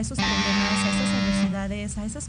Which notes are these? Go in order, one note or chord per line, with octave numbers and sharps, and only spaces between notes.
G3 A5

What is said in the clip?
esos problemas, a esas adversidades, a esas